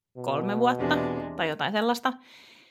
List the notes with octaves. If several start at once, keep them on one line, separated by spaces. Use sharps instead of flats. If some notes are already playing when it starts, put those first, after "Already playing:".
B2
E2 C3 G#3 D4